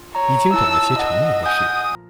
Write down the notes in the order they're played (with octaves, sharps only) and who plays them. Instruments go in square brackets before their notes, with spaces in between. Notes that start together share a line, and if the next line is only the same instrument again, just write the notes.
[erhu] C#5 [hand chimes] A#5
[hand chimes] E4 A5 [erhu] E6
[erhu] D#5 [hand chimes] F#5
[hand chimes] F#5 G#5 G6 [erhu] D#6